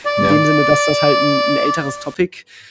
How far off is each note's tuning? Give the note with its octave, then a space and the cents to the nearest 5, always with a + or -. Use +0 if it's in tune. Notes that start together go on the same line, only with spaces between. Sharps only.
D5 -10